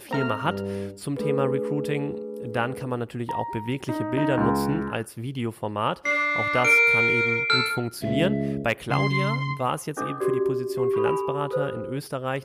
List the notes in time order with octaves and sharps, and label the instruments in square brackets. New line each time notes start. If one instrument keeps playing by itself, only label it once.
[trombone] A3 [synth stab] C4 A#5 F6
[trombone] G2
[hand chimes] A3 D4 G#4 A4 B4
[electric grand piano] A#5
D#4
D#4
C#2
[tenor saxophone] D4 [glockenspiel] C7
[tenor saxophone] A#4 [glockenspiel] D7
[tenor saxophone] A4 [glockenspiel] F6
[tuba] C#2 [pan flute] E5
[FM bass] C#3 [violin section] C6
[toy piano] C#4 D4 E4 A4 D#5 D6
F#4 G4 D5
G4
A4 B5 C#6
G#5 B5
A4 B4 C5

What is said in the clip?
Firma hat zum Thema Recruiting, dann kann man natürlich auch bewegliche Bilder nutzen als Videoformat. Auch das kann eben gut funktionieren. Bei Claudia war es jetzt eben für die Position Finanzberater in Österreich